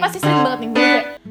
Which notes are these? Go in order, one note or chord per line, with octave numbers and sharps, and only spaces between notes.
D3
B3 D4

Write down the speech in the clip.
Hmm. pasti sering banget nih dulu kayak